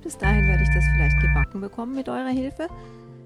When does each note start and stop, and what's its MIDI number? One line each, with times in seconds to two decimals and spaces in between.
0.24 1.43 34
0.24 1.43 50